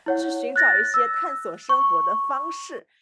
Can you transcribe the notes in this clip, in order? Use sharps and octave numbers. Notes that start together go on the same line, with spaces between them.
E4 C#5 F#5
F#6 A6 A#6
E6
C#6